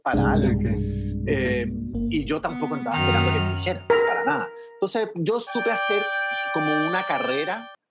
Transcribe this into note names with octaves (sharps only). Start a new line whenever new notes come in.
B1 G2 C3 G#3 D4
G1 A#3
B3
F#2 D#3 F6
A#4
D5 G5